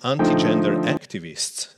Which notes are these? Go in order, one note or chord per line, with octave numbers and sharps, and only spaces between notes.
D3 F3 A3 D#4 G5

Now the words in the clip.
anti gender activists,